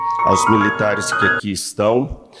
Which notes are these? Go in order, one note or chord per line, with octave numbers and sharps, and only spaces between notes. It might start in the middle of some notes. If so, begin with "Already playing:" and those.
Already playing: A#5 C#6
A#5 C#6
B5 D#6
C#6 F6
F6 G#6
D#6 F#6
F6 G#6